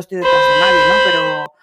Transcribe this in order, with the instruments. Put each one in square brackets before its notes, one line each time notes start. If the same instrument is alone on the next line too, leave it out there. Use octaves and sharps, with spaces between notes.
[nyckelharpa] C5 B5